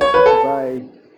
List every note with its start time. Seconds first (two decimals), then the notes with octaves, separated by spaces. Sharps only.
0.01 C#5
0.14 B4
0.26 A4